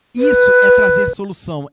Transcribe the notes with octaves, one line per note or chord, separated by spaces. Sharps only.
B4